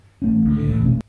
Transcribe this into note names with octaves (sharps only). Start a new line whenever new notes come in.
A1 A3 C#4
C#2 D3
A1
F1 B2 A3 C#4